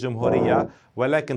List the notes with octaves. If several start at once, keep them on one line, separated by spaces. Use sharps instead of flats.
A1 F#2 A2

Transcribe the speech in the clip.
جمهورية ولكن